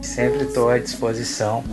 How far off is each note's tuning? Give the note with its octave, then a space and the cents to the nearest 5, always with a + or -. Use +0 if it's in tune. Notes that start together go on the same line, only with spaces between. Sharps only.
G#4 +45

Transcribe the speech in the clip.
Sempre estou à disposição